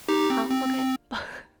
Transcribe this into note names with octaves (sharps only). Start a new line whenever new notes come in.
D#4 G4
C4
C4